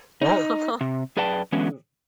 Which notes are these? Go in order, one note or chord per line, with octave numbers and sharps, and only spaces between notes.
D#4
C3
F#2 G#4 B4 D5 G5 A5
D3 E3 F#3 G#3 B3 C#4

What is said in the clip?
然后就